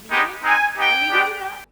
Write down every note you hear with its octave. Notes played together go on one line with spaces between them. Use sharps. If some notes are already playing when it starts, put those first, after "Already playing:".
G#3 B3 D#4 G4
G#3 C4 D#4 G#5
B3 D#4 G4 G5
G#3 B3 D4 G4